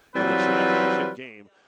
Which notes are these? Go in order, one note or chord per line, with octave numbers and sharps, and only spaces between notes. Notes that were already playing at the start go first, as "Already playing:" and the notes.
E3 F#3 G3 C4 F4 B4